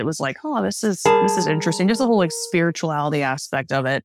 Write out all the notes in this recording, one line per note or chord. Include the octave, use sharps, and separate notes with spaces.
G3 G#4 A#4 A5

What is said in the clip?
It was like, oh, this is this is interesting. Just the whole like spirituality aspect of it.